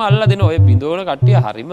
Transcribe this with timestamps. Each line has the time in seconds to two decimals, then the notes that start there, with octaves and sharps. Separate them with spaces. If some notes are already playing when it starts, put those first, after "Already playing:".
0.10 C3
0.26 B2
0.42 G#2
0.58 G2
1.22 B2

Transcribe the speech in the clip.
අල්ල දෙන ඔය බිඳෝන කට්ටිය හරිම